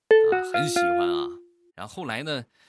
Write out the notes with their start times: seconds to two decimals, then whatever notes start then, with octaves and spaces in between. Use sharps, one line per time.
0.11 A4
0.32 F#4
0.54 F4
0.76 F4